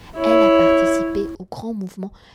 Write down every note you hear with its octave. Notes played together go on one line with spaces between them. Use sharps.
E4 C#5